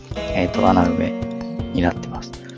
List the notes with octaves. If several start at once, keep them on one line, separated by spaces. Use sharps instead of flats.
E3 G#3
F#3 A#3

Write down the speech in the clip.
えっ、と、穴埋めになってます。